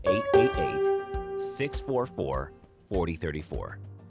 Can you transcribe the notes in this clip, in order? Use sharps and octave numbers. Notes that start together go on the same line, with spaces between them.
C#5
G4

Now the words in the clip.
888 644 4034.